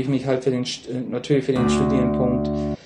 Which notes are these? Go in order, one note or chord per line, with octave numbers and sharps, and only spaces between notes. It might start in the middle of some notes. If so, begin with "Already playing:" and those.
D2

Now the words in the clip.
ich mich halt für den, äh, natürlich für den Studienpunkt